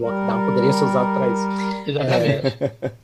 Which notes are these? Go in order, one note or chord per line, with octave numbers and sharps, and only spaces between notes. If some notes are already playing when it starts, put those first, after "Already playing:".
G3 A#4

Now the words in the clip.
lockdown poderia ser usado para isso. Exatamente. É,